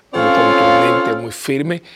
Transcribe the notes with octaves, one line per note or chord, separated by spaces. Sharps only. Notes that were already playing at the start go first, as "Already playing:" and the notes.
C4 C#4 F4 A4 C#5 F5